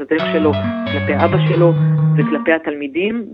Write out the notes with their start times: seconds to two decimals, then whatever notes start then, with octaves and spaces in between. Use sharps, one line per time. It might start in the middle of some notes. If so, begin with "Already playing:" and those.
0.20 F#3 E5
0.42 G2
0.53 E5
0.64 A#3
0.86 G2 C#5
1.09 G2
1.19 C5
1.32 D#3
1.46 A#4
1.53 D#3 B4
1.76 D#3
1.98 D#3
2.21 A#3